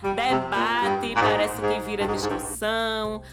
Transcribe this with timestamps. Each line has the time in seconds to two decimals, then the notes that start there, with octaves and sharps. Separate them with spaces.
0.03 G3
0.30 C3
0.56 A#2
0.82 G2
1.16 A#2
1.21 G#2
1.61 G#2
2.00 G2
2.07 G#2
2.14 G2
2.22 G#2
2.29 G2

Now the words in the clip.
Debate parece que vira discussão.